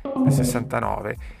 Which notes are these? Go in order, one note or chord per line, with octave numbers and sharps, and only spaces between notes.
C#4
C4
C#3
B2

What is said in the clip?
del 69.